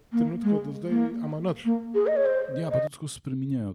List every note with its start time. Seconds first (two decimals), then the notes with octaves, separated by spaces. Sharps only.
0.13 A#3
0.43 G#3
0.89 A#3
1.65 A#3
1.95 G#4
2.07 D#5
2.16 C#5
2.25 C5
2.71 D#5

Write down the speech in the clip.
trenutka do zdaj, ama noč. Ja, pa tudi skozi spremenjajo.